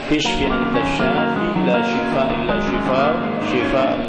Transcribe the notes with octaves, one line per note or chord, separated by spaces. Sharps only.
F#3 A#3
F#2
A#3
G#1
C#4
G#1
F#3 A#3
F#2 A#3
G#1 G#3
G#1 F#3
F#3 A#3
F#2
G#1
G#1
F#3 G#3
F#2
G#3
G#1
A#3
G#1
G#3
G#2
C#4
A#1